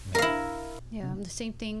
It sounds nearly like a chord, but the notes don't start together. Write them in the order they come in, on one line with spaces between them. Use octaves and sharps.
A#4 F5 E4